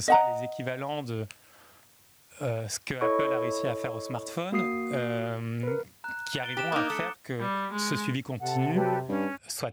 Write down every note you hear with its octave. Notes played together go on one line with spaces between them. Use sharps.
D#5 F#5 A#5
E4 A4 C#5 D#5 B5 C#6
A#3 F#4 D#6 C7
A#4 B4
A#5 F#6
A6 D7 G7
G4 F#6 E7
A#3 D#4 D6 D#6
A3 A#5 C#7
G3
G#3
C3 A4 F#5
F#3 G4 A4 B4
G2 C#4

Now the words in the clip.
sera les équivalents de euh, ce que Apple a réussi à faire au smartphone, euh, qui arriveront à faire que ce suivi continu soit